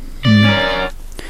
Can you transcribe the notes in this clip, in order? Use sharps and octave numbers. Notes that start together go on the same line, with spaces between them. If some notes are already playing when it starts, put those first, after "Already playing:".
D5
C#4 A#4